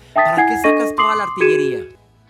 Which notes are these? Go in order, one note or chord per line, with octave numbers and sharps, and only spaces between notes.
E5 G5 A5 D#6 A6 B6
E4 F#5 G#5 G#6 C7
D4 A4 D#5 C#6 A#6 D#7
C6 D6 D#6 C7 F#7
F#4 G#4 G#6 C#7 D#7 E7